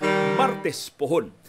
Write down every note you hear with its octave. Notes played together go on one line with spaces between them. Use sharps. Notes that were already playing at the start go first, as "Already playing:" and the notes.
D#3 G3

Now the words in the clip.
Martes pohon